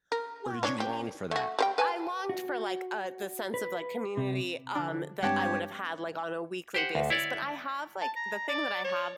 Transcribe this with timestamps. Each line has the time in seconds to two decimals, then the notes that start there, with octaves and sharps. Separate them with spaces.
0.12 A#4
0.63 E3 D4 C#5
0.80 G4
1.31 A3 F#4
1.59 G3 B4 G5
1.78 B4 G#5 A5
2.29 F#4
3.54 B4
4.17 C3
4.75 D3 F3 D4
5.23 G2 G#3 C4 G4 C#5 F#5 G5 A5
6.74 G4 C5 F#5
6.95 D2
7.10 E4 C#5 D5
8.01 A5
8.16 A#5
8.49 D5
8.84 C#5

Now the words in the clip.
or did you I long mean, for that? I longed for like uh, the sense of like community um, that I would have had like on a weekly basis. But I have like the thing that I have